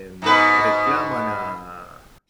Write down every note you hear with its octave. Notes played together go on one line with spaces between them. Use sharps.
G#2 B2 B4